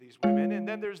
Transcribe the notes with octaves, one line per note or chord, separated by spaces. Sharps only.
G#3 F4 C#5 F5